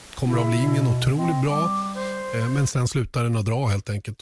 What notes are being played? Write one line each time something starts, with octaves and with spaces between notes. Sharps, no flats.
C#3 E4
B2
C4 D#5
G3 D6
C5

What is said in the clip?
Kommer av linjen otroligt bra. Eh, Men sen slutar den att dra helt enkelt.